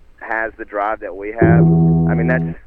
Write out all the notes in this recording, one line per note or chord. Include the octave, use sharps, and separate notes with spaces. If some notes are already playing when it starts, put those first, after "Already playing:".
E2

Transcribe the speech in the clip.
has the drive that we have, I mean that's